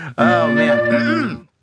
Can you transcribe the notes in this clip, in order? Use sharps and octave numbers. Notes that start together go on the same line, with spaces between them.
A#2 D5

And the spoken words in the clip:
Oh man.